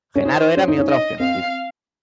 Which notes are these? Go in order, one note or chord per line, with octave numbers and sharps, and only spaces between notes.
C#4
D#4 C5
C#4
D#4
C#4
D#5
C4 F5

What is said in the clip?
Genaro era mi otra opción, dice.